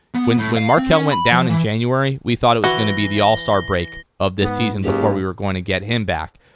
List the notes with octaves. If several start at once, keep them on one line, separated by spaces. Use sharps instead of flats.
B3
A2
F5
C4
C#4
B5
F3
E3
E3 F#4 A#6 G7
G#2 B3
F#1 C#2 G4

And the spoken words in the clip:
When when Markelle went down in January, we thought it was going to be the All-Star break of this season before we were going to get him back.